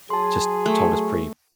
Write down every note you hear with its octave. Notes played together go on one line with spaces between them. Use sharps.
F#3 G#4 A5 C6
A3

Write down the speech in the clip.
just told us pre